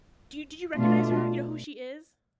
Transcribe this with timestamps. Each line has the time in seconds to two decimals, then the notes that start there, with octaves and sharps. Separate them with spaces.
0.75 B2 A3 D4 F4